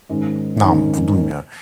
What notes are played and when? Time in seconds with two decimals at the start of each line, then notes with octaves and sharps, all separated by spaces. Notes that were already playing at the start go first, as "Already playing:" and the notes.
0.09 G#2 D#3 G#3 C#4
0.63 G#2 D#3 G#3 C#4
1.15 D#3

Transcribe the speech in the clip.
нам в Думе